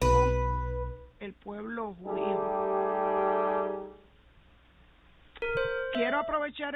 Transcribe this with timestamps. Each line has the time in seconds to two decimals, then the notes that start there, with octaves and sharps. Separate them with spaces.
0.02 B1 B4
2.06 G3 A3 D#4 G4 G#4
5.42 A#4
5.57 C5
5.95 E5